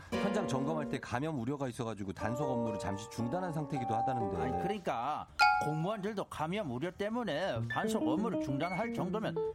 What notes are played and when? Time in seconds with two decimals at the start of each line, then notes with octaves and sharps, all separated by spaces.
0.12 A#3 F4 G4 B4 C#5 D5
2.20 D4
2.42 A#4
2.66 D#6
2.86 A5
3.19 C#4
3.75 G5
4.20 G3
4.35 G#4
4.52 G5
5.39 F#5 G#5 F6
7.56 A#2
7.70 A6
7.84 A3
8.01 D#4
8.18 F#3
8.34 D#4
8.49 D4
8.63 C#7
8.84 A#3
8.98 F3
9.24 E3
9.36 A4